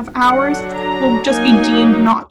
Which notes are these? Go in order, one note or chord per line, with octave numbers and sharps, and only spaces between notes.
D3 F#3 D4 F#5
A#5
F#3 A#3 D#4 G#5